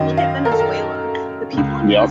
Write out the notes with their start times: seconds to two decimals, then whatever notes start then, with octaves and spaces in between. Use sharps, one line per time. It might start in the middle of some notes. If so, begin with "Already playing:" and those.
Already playing: F#2 D#3 D#5
0.17 F5
0.45 A#4
0.52 A4
0.60 A#4
1.53 C#2 C#3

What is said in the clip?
Look at Venezuela. The people in yep.